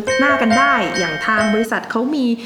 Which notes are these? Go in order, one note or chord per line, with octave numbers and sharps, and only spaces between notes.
C5 G6 A#6 C#7 G7
E5
F5 G6 A#6 C#7 G7
G6 A#6 C#7 G7
E5 G6 A#6 C#7 G7